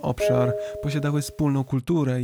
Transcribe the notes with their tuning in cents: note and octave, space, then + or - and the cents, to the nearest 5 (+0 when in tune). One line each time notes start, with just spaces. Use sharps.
G#4 +0 D#5 +0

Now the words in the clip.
obszar posiadały wspólną kulturę